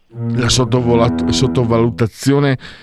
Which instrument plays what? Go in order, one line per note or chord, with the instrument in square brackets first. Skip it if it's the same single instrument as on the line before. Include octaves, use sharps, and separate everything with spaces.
[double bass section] A#2
E2